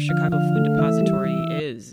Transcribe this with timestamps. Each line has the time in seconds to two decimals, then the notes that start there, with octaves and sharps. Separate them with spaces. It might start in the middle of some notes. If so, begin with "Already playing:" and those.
Already playing: D3
0.09 F3 F5
0.32 D3 F5
0.56 A3
0.78 E3 E5
1.01 G3
1.24 E3